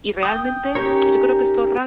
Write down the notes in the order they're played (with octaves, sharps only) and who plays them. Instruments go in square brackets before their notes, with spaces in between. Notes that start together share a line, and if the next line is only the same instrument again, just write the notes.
[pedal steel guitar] G5 D#6
C#4 D#4 G4 A#4 C#5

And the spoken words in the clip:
y realmente yo creo que estos